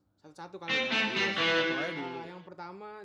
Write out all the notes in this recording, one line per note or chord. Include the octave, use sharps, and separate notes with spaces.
C4
A3
G3
E3